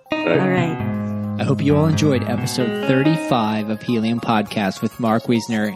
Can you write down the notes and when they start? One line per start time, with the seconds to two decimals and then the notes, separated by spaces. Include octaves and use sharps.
0.12 D#4
0.35 C#3
0.57 B2
0.80 G#2
1.70 F#2
1.93 G#2
2.15 G#2
2.38 B2
2.60 G#3
2.83 C#4
3.05 D#4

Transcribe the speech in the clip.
All right. All right. I hope you all enjoyed episode 35 of Helium Podcast with Mark Wiesner.